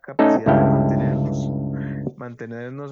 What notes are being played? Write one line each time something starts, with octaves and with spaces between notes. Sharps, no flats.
A3 C#4 D#4 A4
C#2 G2 E4 A4 F5 G5